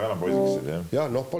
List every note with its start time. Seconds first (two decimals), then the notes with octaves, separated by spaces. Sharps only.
0.23 C3 G3 D4